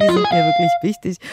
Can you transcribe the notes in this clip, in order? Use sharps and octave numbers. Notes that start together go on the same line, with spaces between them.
D#5
F4
G#4
G#5
F5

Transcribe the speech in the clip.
Die sind mir wirklich wichtig.